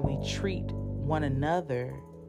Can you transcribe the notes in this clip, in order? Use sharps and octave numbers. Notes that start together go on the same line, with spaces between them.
G1